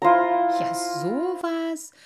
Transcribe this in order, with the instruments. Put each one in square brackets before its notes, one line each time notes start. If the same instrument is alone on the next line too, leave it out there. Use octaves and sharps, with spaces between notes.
[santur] E4 F4 C5 A#5